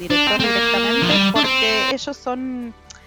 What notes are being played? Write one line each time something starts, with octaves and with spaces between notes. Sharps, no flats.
D4
C4
C4
A#3
F3
G3
D4
C4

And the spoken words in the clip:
director directamente, porque ellos son